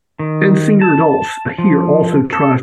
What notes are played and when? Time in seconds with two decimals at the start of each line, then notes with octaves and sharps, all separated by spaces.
0.19 D#3
0.81 A5
1.58 F3
2.33 A4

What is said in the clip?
and senior adults here also tries